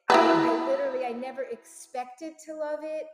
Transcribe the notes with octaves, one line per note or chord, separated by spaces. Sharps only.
E4 F#4 B4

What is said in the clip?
I I literally I never expected to love it.